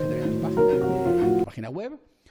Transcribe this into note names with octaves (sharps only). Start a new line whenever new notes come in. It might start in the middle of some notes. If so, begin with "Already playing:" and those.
Already playing: D#3 C5
F#3
A2
F#3
F#3 A#4
C3
F#4
F#3
F3 F4
A2 F#4